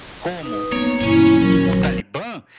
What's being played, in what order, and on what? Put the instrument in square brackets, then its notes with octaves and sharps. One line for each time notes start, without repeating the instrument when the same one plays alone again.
[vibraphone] D#4 B4
[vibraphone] A#3 [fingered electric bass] B3 [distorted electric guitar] C#5
[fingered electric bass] G2 B2 E3 [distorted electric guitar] C#4 C#5 [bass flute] E4
[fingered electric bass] A#2 E3 [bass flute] F#3 [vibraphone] C4 A#4
[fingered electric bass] A#1 D#3